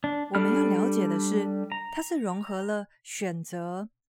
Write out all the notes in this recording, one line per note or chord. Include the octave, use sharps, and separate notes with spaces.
D4
G3 D4 A4 B5 F6
A#5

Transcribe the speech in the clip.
我们要了解的是，它是融合了选择。